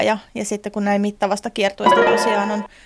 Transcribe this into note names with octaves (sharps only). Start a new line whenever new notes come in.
B5
C#5
A#4
D#5
A5